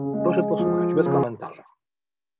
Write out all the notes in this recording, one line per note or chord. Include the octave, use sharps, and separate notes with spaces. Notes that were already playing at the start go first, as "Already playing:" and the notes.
Already playing: C#3
G#3
F3
C#3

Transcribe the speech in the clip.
proszę posłuchać, bez komentarza.